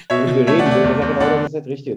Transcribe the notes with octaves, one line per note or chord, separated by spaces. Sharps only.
B2 C#5 E5
B2
A3 C#5 E5
D5 F#5
A3
D5 F#5
E2
E2
D3 D5 F#5